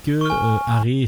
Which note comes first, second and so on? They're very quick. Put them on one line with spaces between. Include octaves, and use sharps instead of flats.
C#6 F6 G#5